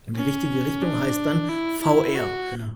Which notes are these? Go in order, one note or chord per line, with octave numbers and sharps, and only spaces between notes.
C#4
D4
E4
E4
F#4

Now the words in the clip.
Und die richtige Richtung heißt dann VR. Genau.